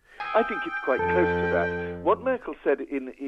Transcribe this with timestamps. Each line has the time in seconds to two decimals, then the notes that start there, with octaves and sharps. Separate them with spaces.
0.20 G5 G#5 D#6 E6
0.99 F2 A4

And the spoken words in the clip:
I think it's quite close to that. What Merkel said in,